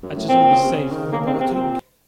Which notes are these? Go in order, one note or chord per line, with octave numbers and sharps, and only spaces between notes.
F#2
A2
A#2 C4
C#3
C3
C#3
D#3
C#3 A#3
C4
C3
C4
C3
A#2 C4